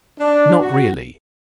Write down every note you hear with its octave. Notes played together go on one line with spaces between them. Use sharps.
D4
F#4